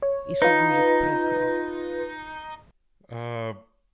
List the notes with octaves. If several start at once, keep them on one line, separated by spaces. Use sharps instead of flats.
C#5
D#4 F4 B4